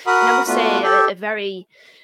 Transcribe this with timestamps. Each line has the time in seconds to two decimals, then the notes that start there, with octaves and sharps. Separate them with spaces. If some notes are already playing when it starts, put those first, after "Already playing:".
0.07 F#4 A#4 F#5 B5 D#6
0.47 A3 B3 D4 F4 F#4 B4
0.83 G4 A4